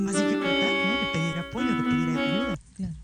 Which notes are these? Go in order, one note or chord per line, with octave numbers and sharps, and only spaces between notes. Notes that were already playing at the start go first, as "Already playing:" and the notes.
Already playing: G3 E4 G4
D4
C#4
B3 E4
B3
C#4